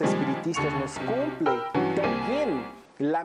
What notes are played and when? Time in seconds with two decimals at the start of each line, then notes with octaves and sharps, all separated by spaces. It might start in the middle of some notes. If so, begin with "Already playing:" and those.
0.03 A#2 D#3 F3 G3 G#3 C4
0.54 D#2 D3 C#6 C#7 F7
0.96 B1 C3
1.46 A#4 G5 B5 E6
1.74 G2 E3 F#3 C#4 F#4
2.03 C2 A#3 C4 G#5 D#7